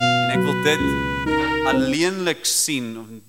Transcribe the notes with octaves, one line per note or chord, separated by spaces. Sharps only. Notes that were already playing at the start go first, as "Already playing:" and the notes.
Already playing: B2 F5
F#3 B4
C#2
D#4 A#4
C4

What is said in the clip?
En ek wil dit alleenlik sien of